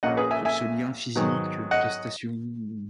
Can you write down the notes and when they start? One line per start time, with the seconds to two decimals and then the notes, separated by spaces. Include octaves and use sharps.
0.03 A#1 A#2 A#3 C#4 D#5 F#5
0.17 G#4 B4
0.31 E5 G#5
0.45 E5 G#5
1.15 G#2 D#3 F#3 B3
1.71 D#5 F#5